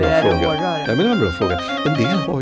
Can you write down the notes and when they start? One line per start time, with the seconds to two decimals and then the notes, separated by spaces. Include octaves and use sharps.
0.04 C#4 F5
0.17 D#4
0.23 G#5
0.31 C#4 G5
0.59 D#4 G#5
0.86 C#4 G5
1.13 C4 F5
1.42 C4 D#5
1.51 F5
1.59 D#5
1.69 C#4 F5
1.78 D#5
1.87 F5
1.96 C#4 D#5
2.05 F5
2.15 D#5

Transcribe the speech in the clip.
Eller bra är fråga. Ja, men det var en bra fråga. En del har